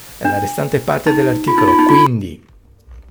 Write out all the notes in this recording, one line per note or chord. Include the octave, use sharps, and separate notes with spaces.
D4
D#4
F4
D#4
F4
D#4
F4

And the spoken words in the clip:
eh, la restante parte dell'articolo, quindi